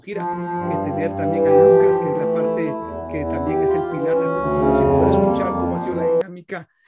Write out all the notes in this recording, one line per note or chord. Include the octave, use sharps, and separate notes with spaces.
F3
F3
G2
G2
G2
E3
G4
F3
E3
A3
E4
E4
E2
E2
E4
G4
F4
E3
C#4
D2
C#3
F2
G3
A#3
F2
F3
E3